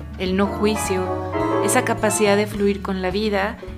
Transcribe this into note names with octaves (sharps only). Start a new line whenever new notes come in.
D4 F4 A#4 E5
D5 G#5 B5 D6 D#6
D#4 F#4 C#5
D#4 E4 G#4 E5 A#5 C6
E4 G4 A4 C#5
F4 A5 E6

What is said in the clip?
el no juicio, esa capacidad de fluir con la vida